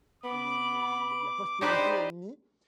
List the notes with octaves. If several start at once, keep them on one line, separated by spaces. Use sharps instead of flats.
B3 B5 D6
D#4 G4 B4 C5 D5 A#5